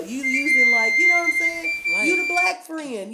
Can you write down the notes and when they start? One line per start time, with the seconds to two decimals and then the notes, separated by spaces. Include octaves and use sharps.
0.23 C7
0.34 D7
0.45 C7
1.63 D7
1.84 D7